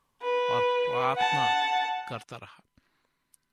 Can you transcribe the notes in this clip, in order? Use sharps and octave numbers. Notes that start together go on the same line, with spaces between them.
B4
F#5 A5